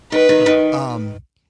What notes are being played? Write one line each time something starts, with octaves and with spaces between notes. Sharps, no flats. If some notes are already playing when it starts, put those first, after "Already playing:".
D#3 B4
D#3
D#3